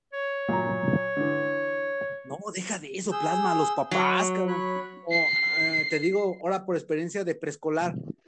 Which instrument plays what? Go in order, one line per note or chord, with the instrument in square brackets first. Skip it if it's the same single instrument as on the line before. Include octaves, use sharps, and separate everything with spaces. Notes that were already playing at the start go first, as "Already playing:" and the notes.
[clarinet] C#5
[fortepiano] A#2 F#3 A#5
D3 E3
[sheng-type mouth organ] G#4 E6 G6
[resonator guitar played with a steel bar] F#3 [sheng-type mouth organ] F#5
[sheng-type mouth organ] C#5 B5 F#6
[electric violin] C7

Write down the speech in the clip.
No, deja de eso, plasma a los papás, cabrón. Eh, te digo, ahora por experiencia de preescolar,